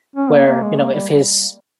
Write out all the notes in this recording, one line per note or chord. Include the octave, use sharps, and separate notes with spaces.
C#4
A#3
A#3
G#3
A#3
G3